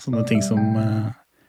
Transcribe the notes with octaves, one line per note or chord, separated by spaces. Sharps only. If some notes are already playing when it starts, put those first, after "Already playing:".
B2 D5
G3 E5
B2 G5
B2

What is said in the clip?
Sånne ting som uh,